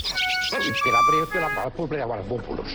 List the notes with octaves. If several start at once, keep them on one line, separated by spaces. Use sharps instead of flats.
F#5
C#5
D6
G#4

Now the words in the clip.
Que la precio la para Populus.